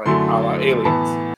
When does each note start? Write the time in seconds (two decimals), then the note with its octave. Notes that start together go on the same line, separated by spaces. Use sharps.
0.06 F#2 D3 F#3 A3 E4 C6
0.85 A2 E3 B3 A5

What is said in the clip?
of like a la aliens,